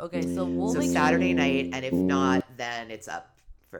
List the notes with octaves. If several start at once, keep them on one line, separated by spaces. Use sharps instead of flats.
F2
F2
F#2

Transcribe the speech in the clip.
Okay, so we'll so make Saturday Sure, night, and if not, then it's up for